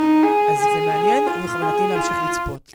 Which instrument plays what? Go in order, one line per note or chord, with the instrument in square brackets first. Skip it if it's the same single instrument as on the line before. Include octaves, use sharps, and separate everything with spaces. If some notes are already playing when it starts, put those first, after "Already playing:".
Already playing: [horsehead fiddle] D#4
G#4
G#4
G#4
F4
G#4
F4